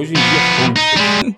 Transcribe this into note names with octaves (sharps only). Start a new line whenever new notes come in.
F3 B3
D#4
G3 G#3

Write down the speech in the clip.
Hoje em dia, poucas.